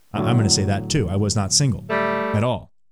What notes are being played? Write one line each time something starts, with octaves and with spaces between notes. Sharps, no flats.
A2 D3 F#3
G3 A3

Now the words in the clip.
I, am going to say that too. I was not single at all